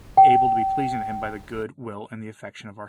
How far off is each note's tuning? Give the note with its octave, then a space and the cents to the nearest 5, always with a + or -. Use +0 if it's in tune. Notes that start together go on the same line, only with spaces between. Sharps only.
G5 -25